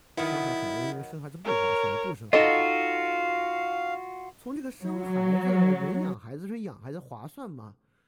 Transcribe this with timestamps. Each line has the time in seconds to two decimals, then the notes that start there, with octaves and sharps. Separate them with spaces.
0.17 D#3 F#3 B3 E4
1.45 A#4 C#5
2.33 D#4 F4 F#4 A4 D#5 F5
4.83 F#3